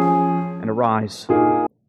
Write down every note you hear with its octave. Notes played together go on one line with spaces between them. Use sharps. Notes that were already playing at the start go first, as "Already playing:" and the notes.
Already playing: F3 C#4 G#4
A#2 A#3 D#4 G#4